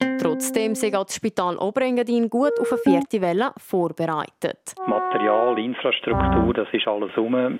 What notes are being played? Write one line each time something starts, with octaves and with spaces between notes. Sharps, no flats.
C4
A#4
C#4 G#5
F#4
C2 F#2 G3